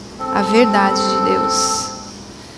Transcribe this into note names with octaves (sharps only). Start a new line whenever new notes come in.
C4 A4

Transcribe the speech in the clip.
A verdade de Deus.